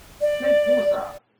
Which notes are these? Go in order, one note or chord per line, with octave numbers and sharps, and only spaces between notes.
D5